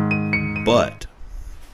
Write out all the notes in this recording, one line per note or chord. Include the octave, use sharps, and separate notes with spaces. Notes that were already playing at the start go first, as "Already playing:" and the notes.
Already playing: G#2 D#3
D#7
C#7
D#7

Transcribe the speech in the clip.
But